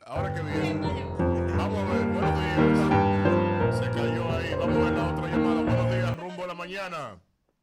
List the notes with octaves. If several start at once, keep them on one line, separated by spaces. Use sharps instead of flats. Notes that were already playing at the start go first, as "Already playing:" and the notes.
G1 G5
G2 D#3
F1 A#5
F2 F3
G2
G3 A#3
D#2 G5
D#3 G3 A#3
G2 G5
F3 C4 C5
A#1 A#4
A#2 A#3
F1
C5
D#2 D#3 A#3
A#4
D#2 A#4
D#3 A#3
A#1